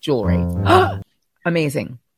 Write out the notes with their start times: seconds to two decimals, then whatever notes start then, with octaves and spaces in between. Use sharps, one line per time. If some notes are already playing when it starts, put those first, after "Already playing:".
0.23 F2
0.56 G2